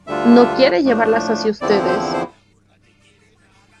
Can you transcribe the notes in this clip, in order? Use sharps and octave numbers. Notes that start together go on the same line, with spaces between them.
D2 D3 G3 D4 F4 E5
A2 F3 A3 D4
E2 D3 F3 C4 E4 D5
C5
C5